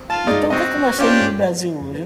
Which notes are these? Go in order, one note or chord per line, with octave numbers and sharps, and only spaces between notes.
F4 A5
G#3 D#4 D5
C4 F#4 D#5
C#4 D4 F4 G4 C5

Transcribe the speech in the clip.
Então, o que é que nós temos no Brasil hoje?